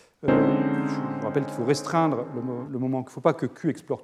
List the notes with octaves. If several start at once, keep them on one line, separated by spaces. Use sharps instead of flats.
D3 G#3 C4 C#4 D#4 C5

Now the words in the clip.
Euh, je vous rappelle qu'il faut restreindre le, moment, qu'il ne faut pas que Q explore